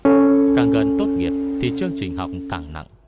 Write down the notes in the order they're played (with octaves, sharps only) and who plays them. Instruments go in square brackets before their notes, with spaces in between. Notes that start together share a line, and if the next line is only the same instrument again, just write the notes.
[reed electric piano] C#4 A4